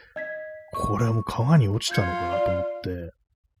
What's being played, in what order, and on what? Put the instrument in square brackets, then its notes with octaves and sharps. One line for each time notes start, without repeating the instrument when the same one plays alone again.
[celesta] D#5 G#6 B6
C#6
[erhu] F4 [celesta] G6 G#6 C#7
[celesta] D5